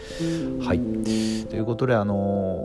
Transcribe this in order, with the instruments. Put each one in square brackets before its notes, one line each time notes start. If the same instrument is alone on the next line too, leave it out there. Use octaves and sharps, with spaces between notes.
[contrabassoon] E3
C3
B2
A2
A2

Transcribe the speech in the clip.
はい。ということであの